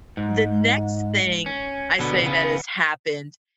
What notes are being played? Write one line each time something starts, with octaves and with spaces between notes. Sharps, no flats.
G#2
C#4
B2 D3 B3
C#3 B3